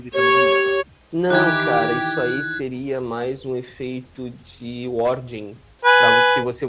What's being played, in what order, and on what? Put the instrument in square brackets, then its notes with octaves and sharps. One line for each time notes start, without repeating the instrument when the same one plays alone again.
[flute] G4 [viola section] C#5
[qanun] D#3 E3 [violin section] G4 [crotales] F#6 G#6
[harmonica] B4 G#5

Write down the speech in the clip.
ele tá no banheiro. Não, cara, isso aí seria mais um efeito de warding para você, você